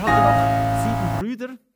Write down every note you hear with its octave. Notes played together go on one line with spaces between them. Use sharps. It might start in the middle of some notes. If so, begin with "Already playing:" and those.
A1 F5 G#5 D#6 A#6